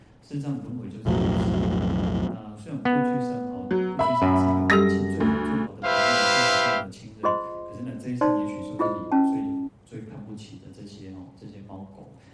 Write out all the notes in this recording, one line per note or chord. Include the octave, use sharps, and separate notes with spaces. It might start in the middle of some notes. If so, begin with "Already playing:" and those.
B1 F2 A2 F#3
B3
F#3
E5 B5
F#2
G3 G4 A4 A#6
D2
E4 G4 B4 C5 E5 F5
F4 G#4 C5 D#5 C6
D#4 C5 D5 A5 C6
E4 F4 G#4 C5 D#5
C#4 A5